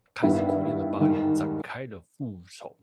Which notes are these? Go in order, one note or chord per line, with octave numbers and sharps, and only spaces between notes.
G2 D#3 G3 B3 E4
G#2 D#3 G3